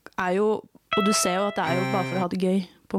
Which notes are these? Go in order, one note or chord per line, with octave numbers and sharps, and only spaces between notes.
E5
C3 G5